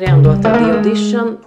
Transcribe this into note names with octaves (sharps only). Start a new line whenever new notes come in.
C#3
G3
A3
A#3
A3
G#3